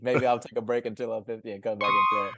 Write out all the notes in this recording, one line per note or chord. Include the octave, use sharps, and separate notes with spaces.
C6 C#6 D#6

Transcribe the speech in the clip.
Maybe I'll take a break until I'm 50 and come back and play.